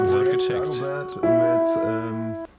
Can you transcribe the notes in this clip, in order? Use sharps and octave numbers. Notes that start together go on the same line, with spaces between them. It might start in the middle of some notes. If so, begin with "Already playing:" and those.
Already playing: F#4
E4